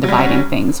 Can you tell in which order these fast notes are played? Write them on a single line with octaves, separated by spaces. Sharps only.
F#3 G3 F#4 C#4